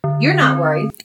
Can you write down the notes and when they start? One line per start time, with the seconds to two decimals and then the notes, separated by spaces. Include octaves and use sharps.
0.04 D3
0.42 C4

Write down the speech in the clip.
You're not worried.